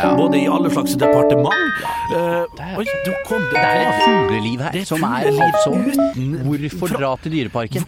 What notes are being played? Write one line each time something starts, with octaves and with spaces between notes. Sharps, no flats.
F#3 C#4 D4
D4 A4 D5 E5
D#6 G6 A6 A#6
A#5
C#5 D7
B4
D#4 F#5 D#7
G4 A#5
G#4
G#5
D#5
B3
C#4
E5